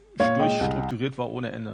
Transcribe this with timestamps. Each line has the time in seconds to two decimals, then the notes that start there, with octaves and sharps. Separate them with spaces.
0.20 A#2 C#5 F5
0.39 G#3 D#5 G5
0.61 C2